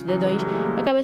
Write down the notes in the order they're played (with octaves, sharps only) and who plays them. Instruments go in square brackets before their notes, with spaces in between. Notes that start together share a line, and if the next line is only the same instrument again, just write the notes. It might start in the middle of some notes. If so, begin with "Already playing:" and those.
Already playing: [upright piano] C#3
[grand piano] E3 F#3
F#3 G#3
G3 A3
G#3 A#3